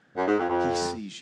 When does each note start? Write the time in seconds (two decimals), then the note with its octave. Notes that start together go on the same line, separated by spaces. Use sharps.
0.16 F#2
0.27 G#2
0.38 F2
0.49 F2